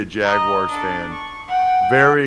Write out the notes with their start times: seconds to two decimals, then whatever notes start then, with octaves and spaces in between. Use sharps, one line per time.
0.22 D#5 A#5
0.69 D4 A4
1.12 C#6
1.47 F#5 G5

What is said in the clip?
a Jaguars fan. Very